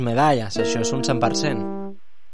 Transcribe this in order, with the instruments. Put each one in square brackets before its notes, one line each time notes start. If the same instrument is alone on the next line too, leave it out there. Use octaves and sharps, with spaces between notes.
[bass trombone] A#3 [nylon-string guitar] E4 A#4
[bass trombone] G3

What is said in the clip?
medalles, això és un 100%.